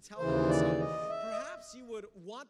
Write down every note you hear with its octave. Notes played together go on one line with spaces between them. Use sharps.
D#2 C#3 E3 C5
D5
D#5
E5
D#5